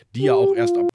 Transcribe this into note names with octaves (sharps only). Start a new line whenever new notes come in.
G4
F4